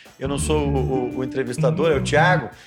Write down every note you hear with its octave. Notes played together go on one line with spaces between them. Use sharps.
F#1
D2
D2
D4
D#3
F#3
B1
D#3